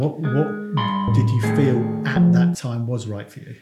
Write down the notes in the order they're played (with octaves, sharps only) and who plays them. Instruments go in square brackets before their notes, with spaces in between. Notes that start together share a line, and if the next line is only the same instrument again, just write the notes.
[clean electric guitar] G#3
G2 B5 C6
[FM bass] A2
[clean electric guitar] D#3 A3 G#4
[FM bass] F3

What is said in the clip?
What what did you feel at that time was right for you?